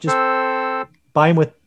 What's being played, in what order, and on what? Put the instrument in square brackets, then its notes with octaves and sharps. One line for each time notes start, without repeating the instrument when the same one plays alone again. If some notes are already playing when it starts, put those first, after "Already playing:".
[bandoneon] C4 A4 C5 E6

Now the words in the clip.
Just buy them with